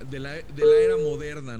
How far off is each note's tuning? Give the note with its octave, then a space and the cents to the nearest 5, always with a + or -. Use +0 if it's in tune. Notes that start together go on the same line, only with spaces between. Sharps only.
A4 +45